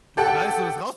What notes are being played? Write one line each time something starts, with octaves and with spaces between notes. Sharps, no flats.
G4 A4 F#5 G5